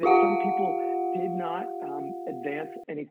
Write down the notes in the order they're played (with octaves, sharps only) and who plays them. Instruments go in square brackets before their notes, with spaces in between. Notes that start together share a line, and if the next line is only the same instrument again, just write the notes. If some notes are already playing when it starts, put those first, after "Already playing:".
[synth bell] F4 G4 F5 F#5